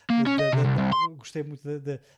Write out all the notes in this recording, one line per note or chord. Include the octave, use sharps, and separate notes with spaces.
A#3
C#4
D#5
C3
C2
C2
C6